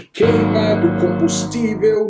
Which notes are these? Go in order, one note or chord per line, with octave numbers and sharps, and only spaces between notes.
G#1 G#2 F#3 A#3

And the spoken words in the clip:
queima do combustível